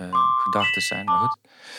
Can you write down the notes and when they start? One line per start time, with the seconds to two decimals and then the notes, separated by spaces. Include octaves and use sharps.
0.13 C6 D6
0.60 B6 E7 F#7
1.07 A5 D6